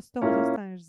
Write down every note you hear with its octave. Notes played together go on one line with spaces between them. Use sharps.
A#2 A#3 C#4 E4